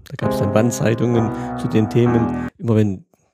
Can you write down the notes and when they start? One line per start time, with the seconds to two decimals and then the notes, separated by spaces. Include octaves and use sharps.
0.21 C3 G#3 C4
1.14 C2 B2 B3
2.06 E2 B2 G#3 D4